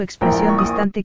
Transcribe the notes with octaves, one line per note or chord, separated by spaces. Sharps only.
A#1 A#2 A#3 E4 G5 A#5
G5 A#5
C#6
D#6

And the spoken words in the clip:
expresión distante